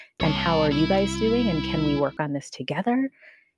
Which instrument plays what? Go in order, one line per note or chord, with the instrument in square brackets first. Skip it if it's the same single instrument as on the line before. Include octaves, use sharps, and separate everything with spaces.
[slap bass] C2 [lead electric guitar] C#5 A5
[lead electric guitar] E4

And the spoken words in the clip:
and how are you guys doing and can we work on this together?